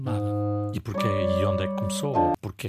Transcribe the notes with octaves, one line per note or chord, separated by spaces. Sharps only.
G#2
G3 C#5 D5
D3 F3 D#5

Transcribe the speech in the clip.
nada? E porquê e onde é que começou? Ou porquê